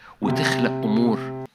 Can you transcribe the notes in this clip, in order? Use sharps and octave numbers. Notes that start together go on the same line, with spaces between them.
B2
C3